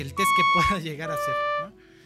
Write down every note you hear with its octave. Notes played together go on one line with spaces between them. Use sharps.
C#6
D5